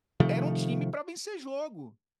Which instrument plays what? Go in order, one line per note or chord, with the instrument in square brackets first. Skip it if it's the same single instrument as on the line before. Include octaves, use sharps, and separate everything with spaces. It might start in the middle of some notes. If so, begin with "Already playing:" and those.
[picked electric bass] C3 D#3 F3 A3